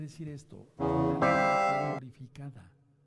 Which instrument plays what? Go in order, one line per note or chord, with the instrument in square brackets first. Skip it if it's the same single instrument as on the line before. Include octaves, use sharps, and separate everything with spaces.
[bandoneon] E2 C#3
[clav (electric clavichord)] G3 C4 G4 [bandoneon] E5 F5
[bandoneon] D3